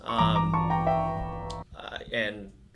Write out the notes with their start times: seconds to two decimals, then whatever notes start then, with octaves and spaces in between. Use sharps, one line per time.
0.09 C#6
0.18 A1 G2 E3 A#5 D6
0.35 A#5 D6
0.54 A5 C#6
0.70 G5 A#5
0.87 E5 G5